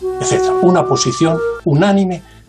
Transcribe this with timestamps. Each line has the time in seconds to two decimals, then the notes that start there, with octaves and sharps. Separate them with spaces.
0.01 F#4
0.76 D6
1.30 A#4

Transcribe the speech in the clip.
etc. Una posición unánime